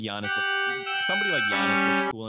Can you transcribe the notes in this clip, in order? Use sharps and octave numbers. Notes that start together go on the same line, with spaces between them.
G4 F#5
F#5 G5 E6
G3 C#4